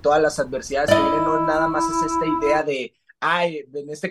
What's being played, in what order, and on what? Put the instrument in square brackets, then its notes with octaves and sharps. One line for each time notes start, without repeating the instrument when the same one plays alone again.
[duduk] E4 [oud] D5 D#5